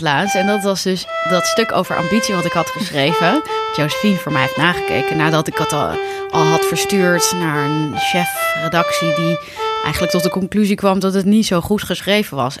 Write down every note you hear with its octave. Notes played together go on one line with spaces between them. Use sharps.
G5
E5
C5
A4
A4
C5
C5
G4
A4
G4
G4
G4
A4
A4
G5
E5
D5
A4
D5